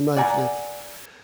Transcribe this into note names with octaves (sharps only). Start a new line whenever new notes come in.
D5 F#5 G#5 A#5